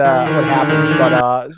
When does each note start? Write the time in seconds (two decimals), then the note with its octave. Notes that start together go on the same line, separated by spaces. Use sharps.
0.05 E3
0.26 D#3
0.48 D3
0.69 D#3
0.91 E3